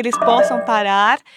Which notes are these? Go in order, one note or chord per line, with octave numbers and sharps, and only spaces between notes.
D6
E5
G5
D5